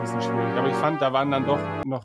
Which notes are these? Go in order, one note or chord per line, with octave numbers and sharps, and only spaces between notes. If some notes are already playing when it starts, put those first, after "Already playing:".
Already playing: A#2 F#3 A#3 C#4
G4
G2 E3 A3 D4 G#4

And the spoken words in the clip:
bisschen schwierig. Aber ich fand, da waren dann doch noch